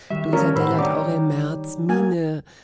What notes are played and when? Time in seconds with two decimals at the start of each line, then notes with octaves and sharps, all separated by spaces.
0.10 D#3 G3 G4 E5
0.33 F3 C#4 D4 A#4 C#5
0.56 A2 C5 F#5 B5 E6
0.79 G3 D4 D#4 C#5 A#5 D6
1.89 A#3 G#5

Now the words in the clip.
Luisa Dellert, Aurel Merz, Mine,